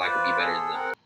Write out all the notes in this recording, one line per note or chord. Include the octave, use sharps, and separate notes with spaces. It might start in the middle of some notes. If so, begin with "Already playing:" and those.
F4 B4 C5 D5
G#4 A4
C4 A#4 F#5